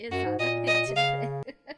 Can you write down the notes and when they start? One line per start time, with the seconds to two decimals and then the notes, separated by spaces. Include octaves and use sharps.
0.11 F#2 F#4
0.25 G#2
0.39 A#2 D#5
0.67 D#5
0.87 C3
0.95 C#3 F5